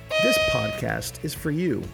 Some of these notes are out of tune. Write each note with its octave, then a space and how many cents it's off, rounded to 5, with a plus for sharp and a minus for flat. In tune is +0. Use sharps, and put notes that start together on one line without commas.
D#5 +15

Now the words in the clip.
This podcast is for you.